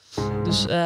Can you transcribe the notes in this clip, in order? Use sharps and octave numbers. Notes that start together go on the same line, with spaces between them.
C2 G#2 G#3
G3 G#3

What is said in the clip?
Dus